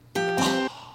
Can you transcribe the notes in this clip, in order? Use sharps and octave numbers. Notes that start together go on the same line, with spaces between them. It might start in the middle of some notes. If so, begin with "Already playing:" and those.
F3 G4
C4
G4 C5